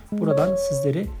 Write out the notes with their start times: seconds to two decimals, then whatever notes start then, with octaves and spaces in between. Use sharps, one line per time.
0.12 G#3
0.31 C#5